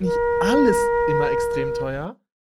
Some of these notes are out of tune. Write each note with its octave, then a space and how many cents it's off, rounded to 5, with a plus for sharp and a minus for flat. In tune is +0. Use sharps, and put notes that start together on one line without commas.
A#4 +30